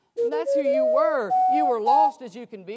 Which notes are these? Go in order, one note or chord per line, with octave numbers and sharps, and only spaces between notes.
A#4
A#4
C#5
C#5
D#5
F#5
G#5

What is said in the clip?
And that's who you were. You were lost as you can be.